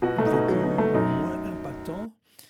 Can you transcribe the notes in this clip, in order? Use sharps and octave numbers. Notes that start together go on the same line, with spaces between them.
B2 F#4
A3
D#4
B2
F#3
B2
A3
F#2 D#4